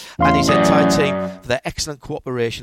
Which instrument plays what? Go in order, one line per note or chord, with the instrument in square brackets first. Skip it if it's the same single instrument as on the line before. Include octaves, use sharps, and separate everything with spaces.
[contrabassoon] A1 [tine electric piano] E2 F5 C6
[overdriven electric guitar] F#2 [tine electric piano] D5 D#6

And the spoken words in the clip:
and his entire team for their excellent cooperation.